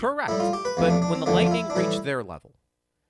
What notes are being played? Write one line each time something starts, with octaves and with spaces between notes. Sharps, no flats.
A2 G3 E4
F4
G4
B4
E2 C3 F3 A3
D4
D4
C4
E2 D3 F3 A3 D4
F4
E4
D4
A2 E3 G3 E4